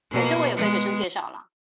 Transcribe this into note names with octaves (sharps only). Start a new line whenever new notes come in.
B2 A#3
G#3 B3